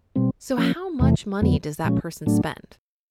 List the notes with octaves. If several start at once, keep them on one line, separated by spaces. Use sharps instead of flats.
B2 G3 C4
F3 A#3 C#4
E2 C3 E3 A3
F2 D3 F#3 B3
A#2 F3 G#3 C#4
A2 F#3 A3 D4